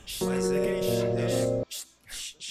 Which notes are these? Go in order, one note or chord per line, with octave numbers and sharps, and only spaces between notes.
F#3 A#4
F#4
D5
D#5
F#3 D5
A#2 D#5
A#2
C5
C4